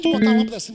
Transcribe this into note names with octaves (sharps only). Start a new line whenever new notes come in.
E4
G#3
A3